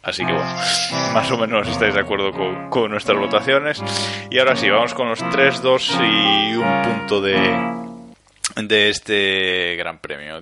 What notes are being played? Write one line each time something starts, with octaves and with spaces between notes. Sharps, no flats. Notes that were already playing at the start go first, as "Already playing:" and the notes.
C3 F3 C4 G#5
F5
C3 E3 G3 C4
E2 C3 F3 A#3 C#5
C#3 F3 G#3
C3 F3 A#3 C#4 E4 C#5
G#2 G3 C#4 F4
C#3 F3 A#3 C#4 C#5
C3 F3 A#3 E4
C#3 F3 C4 A#4
G4
C#3 G3 C#4 F4 A#4
C#3 F3 A#3 C#4 E4